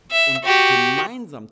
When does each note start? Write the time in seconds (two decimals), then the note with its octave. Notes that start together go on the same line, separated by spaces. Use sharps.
0.11 E5
0.44 F#4 G4